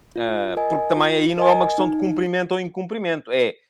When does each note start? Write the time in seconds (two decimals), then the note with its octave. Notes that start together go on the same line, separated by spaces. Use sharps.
0.16 F4
0.57 A#4 D#5 G#5
0.97 F4
1.37 A#4 D#5 G#5
1.78 D#4